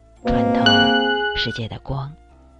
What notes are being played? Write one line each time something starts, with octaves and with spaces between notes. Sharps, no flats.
B2 A#3 C4
G#4 F#6